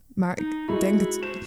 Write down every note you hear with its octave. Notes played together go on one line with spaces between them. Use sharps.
D#4
G#3 E4 F#4
C5 E7